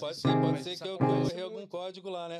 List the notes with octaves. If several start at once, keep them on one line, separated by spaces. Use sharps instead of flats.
C3 D#3 C4 G#4
C3 D#3 C4 G#4